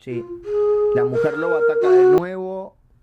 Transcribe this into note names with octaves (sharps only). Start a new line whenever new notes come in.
F4
G#4
A#4
F#4